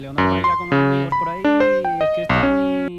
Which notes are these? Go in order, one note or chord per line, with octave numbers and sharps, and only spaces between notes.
F#2
C6
C#3
B5
D4
C5
G5
D#5
B1
C#4